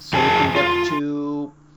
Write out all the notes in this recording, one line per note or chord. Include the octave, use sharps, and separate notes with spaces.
F2 G#4 A5
F4